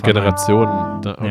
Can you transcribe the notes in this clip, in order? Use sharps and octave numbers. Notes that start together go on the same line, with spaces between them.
G2 D4
E3 G#3 C4 E4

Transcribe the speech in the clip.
Generationen. Da, Nee.